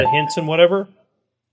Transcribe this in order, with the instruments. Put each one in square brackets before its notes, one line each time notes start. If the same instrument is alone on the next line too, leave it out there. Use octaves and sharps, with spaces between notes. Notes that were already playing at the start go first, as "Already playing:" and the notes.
[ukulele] A5